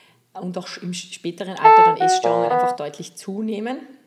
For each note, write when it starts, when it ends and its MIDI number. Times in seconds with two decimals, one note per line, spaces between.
1.65 1.90 69
2.00 2.16 66
2.24 2.48 46
2.50 2.70 59